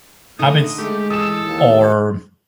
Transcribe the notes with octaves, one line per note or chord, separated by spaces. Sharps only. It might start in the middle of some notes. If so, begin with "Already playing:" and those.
D3 A3 D#4 D#6
G#3 A3 G4
E3 A4 D#6 E7
D#2